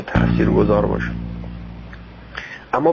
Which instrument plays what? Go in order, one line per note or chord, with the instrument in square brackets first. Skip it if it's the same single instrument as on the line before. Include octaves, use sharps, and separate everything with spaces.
[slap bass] A#1 G#2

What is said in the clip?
تأثیر گذار باشه. اما